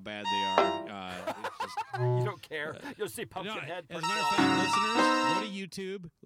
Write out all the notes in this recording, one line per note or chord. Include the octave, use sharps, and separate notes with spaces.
A#5
E3 G3 F4
B2
A#5 E6
G#2 C#3 F#3
D6
B3 D#4 C5